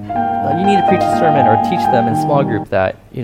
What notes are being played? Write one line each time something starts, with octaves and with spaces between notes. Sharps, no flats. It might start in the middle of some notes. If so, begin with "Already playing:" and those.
Already playing: G#2
F5
A#3 G5
G#2
G5
A#3 G5
G5
G#2 D#5
F5
A#3 G5
G5
G#2 G#5
A#3
G#5
G3 G5
D#3
G3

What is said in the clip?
uh, you need to preach a sermon or teach them in small group that, you